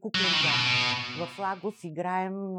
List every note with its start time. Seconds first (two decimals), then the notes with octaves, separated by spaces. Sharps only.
0.15 F#3
0.24 E3
0.33 D#3
0.41 C#3
0.50 B2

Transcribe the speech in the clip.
куклен театър. В Лагос играем